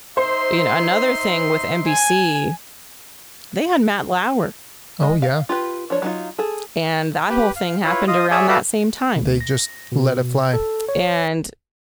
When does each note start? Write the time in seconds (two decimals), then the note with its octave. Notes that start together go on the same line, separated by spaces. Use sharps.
0.17 D#4 C5 E5 C6
1.87 G#5
5.03 G#3 D#5
5.22 F5
5.49 F4 G4 B4
5.90 F3 D4 C#5
6.02 F#3 D#4 F4
6.39 G#4 A4
7.29 G4 B4
7.56 F5
7.84 E4 F4 B4 C#5
8.08 F4 D#5 D#6
8.31 G#4 C#5 D5 E5 G#5
8.48 F#4 A4 B4 D5 E5 F5
9.21 D2
9.41 A#6
9.92 B2
10.53 A4
10.89 C#5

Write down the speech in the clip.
you know another thing with nbc they had matt lauer. Oh yeah, and that whole thing happened around that same time. They just let it fly. And,